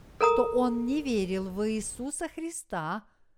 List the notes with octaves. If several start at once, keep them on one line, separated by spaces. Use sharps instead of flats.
A4 A#4 A#5 D#6